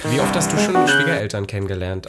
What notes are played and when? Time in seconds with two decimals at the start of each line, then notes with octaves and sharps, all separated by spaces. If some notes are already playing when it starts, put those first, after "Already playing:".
0.04 D#3
0.19 C2 G2
0.57 G#3
0.75 B3 D4 F#4 F#5
0.88 C#3 F#6 G6